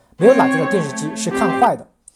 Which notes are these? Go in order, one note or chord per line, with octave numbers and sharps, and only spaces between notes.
C4 C#5
A3
C4 G4